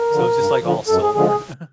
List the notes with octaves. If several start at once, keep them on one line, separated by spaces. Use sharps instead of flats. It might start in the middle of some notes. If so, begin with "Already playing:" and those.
Already playing: A#4
D3 F3
G2
D3 F3
F#2 A4
G#4
D3 F3 G#3 G#4
G#4